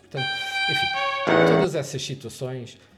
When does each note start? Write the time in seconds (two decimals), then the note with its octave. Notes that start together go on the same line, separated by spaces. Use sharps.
0.17 G5
0.52 G5
0.96 C#5
1.27 A1 E2 D#3 F#5